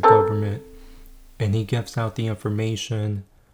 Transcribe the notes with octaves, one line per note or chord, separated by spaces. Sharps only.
C4 A4 A#4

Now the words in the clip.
government, and he gives out the information